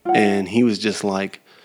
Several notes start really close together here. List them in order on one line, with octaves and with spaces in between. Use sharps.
F4 F#5 E4